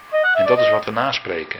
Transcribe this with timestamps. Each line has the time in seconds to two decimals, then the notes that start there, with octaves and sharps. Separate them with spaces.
0.13 D#5
0.24 F#5
0.35 E5
0.46 D5
0.57 D#5